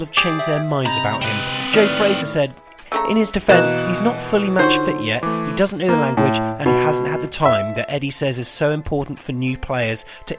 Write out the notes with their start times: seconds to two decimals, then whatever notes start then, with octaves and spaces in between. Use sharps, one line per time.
0.17 G4 G#4 D5
0.39 E5
0.85 C3 D#5 A#5 B5 G6
1.22 C4 B4
1.74 A2 D#3 D5 F6
2.92 C#3 A3 A#5 E6
3.49 B2 E3 A#3 F#4 D#5 F#6 E7
4.59 D3 D#4 F4 F#4 C5 C#5
5.23 E3 A3 D6
5.89 A#3
6.17 A2
6.66 B2
7.45 E5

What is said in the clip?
have changed their minds about him. Joe Fraser said, in his defence, he's not fully match fit yet, he doesn't know the language, and he hasn't had the time that Eddie says is so important for new players to